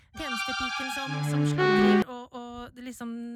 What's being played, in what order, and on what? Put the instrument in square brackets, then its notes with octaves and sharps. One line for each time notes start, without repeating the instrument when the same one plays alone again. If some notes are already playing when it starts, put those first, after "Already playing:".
[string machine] G5 D6 F6
G#5
D3
[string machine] G#3 G4 [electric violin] F#4